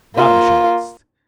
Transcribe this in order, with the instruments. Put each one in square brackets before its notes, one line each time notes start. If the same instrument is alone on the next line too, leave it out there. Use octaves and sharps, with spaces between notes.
[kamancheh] A#3 F4